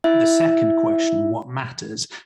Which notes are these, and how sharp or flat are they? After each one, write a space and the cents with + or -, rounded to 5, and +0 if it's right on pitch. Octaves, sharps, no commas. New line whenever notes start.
E4 +0 E5 +0